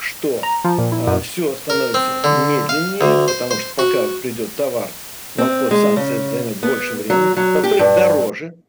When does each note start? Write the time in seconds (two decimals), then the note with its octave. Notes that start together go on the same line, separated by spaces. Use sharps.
0.43 A#5
0.64 F3
0.78 A#2
0.92 E4
1.07 F#2
1.70 A#4
1.94 C4
2.24 D3
2.69 F5
3.01 D2
3.28 C5
3.51 C5
3.79 F#4
5.38 C4
5.71 G#3
5.96 C#3
6.63 B3
7.10 F#3
7.37 F#3
7.64 G4
7.79 G2